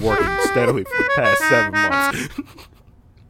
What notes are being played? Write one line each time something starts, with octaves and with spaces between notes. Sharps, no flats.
G4
E4
G4
B4
C#5
C#5
D#4
D#4
C#4